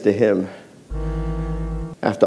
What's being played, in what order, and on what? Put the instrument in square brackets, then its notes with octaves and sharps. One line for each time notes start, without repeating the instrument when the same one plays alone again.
[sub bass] G#1 [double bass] D#3 E3